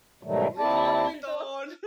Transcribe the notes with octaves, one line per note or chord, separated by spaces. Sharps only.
G#2 B2 D#3 F#3 G3 A3
D#2 C4 E4 D5 A5